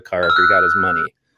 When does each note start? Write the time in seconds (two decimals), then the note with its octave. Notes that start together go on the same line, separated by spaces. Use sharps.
0.23 F6
0.30 E6
0.36 F#6